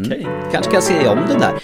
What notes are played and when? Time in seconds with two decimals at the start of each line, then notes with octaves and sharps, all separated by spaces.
0.24 G2 D3 F#3 B4
0.61 A2 F#3 A3 C#5
0.73 A4
0.86 G4
0.98 B2 F#3 A3
1.17 E4
1.34 D3 G3 C#5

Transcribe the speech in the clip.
okej. Okay. Kanske ska jag se om den där.